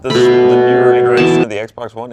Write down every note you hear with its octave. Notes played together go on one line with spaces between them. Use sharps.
B2 A3 B5
E3 B3 A5